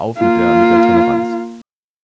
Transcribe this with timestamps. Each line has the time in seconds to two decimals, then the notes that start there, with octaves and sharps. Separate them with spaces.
0.17 A#3 F4